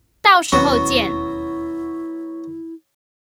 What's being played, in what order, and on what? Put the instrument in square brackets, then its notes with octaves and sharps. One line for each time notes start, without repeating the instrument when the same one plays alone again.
[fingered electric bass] E1 D#2 C#4 [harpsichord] F#3 B3 F#4 [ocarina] E4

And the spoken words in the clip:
到时候见。